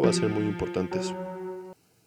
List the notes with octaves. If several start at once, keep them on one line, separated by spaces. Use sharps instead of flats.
F3
F#3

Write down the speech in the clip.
Va a ser muy importante eso.